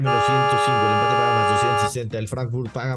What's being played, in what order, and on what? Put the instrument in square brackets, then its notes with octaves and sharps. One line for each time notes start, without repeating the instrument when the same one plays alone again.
[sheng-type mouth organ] G#4 D5 F6